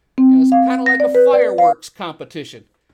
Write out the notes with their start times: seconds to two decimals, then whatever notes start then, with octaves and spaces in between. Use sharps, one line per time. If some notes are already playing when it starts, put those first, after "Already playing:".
0.18 C4
0.52 F5
0.86 A#6
1.00 D5
1.15 B4
1.33 D5
1.58 F5